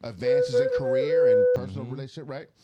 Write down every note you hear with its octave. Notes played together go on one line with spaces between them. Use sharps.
B4
B4
C5
B4
C5
A4
B4